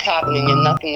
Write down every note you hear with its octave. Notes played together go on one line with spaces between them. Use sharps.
C3 E6
D#3 D#6